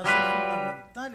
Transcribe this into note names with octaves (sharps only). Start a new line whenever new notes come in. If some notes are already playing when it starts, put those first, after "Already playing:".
F#3 G3 F4 B4